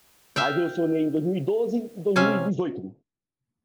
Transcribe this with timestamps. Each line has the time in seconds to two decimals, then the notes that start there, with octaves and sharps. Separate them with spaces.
0.36 E5 F5 G5
2.16 C3 C#4 E5 F5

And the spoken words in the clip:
Aí veio o Solonei em 2012 e 2018.